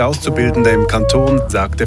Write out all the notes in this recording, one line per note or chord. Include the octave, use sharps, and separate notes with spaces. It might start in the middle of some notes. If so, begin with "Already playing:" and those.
D#3
A#4
C#5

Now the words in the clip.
Auszubildende im Kanton, sagte